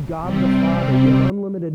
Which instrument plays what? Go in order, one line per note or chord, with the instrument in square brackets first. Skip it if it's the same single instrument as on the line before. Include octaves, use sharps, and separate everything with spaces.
[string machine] C3 G3 C4